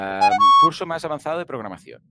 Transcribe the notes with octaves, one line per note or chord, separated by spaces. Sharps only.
G#5
F#5
C#6